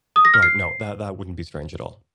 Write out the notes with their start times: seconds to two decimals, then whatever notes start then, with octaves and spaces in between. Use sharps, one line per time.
0.16 D#6
0.25 A#6
0.34 F6
0.43 C7